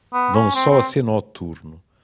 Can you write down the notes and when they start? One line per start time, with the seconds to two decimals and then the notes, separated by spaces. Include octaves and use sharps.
0.13 B3
0.34 C#4
0.55 C4
0.70 C4